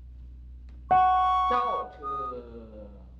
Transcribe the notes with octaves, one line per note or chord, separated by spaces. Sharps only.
F#5 C#6
D#6